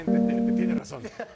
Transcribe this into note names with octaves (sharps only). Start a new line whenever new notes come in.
G3 A#3